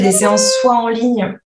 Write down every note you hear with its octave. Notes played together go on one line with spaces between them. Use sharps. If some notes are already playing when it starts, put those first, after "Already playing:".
F#5
D#5
B4
C5